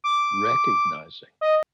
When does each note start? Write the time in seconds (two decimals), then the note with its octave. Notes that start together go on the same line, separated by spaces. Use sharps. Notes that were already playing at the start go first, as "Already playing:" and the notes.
0.04 D6
1.41 D#5